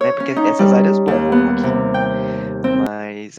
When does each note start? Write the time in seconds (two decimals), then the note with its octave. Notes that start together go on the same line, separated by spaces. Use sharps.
0.01 C#5
0.20 C#4
0.36 D#4
0.59 G3
1.08 D#2
1.32 B3
1.63 C3
1.94 G5
2.64 C4